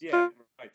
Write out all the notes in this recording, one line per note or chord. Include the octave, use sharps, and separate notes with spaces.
F4